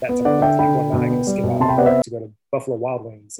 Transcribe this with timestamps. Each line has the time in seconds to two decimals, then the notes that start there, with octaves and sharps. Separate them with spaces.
0.09 B3
0.25 D3 D5 F#5
0.42 D3 E5 G5
0.59 D3 G5 B5
0.76 D3
0.93 B2
1.10 B3
1.27 G3
1.43 B2
1.60 C3 A5 C6
1.69 G5 B5
1.78 B3 D5 F#5
1.86 C5 E5